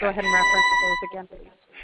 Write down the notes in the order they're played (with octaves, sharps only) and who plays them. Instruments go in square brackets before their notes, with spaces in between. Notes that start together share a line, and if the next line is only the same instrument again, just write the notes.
[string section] B5 B6